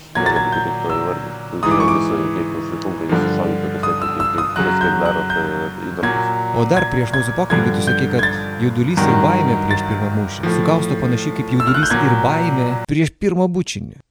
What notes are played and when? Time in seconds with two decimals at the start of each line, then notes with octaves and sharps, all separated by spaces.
0.15 A#2 F#3 G#6
0.26 A6
0.36 G#6
0.52 G6
0.90 E6
1.63 G#2 E3 D#6
1.71 D6
1.80 C#6
1.88 D6
3.09 G2 D3 F3
3.83 D#6
4.02 E6
4.20 E6
4.38 D#6
4.56 F#2 C#3 F#3 F#6
4.81 G6
5.06 F#6
5.30 G6
6.03 A#2 F#3 G#6
6.77 G#6
7.14 G#6
7.50 G2 D3 F3 G#6
7.87 G6
8.19 G#6
8.23 A6
8.97 G2 D#3 F#3
9.71 A6
10.43 A2 F3
11.60 E6
11.67 F6
11.74 F#6
11.83 G6
11.90 A#2 F#3 G#6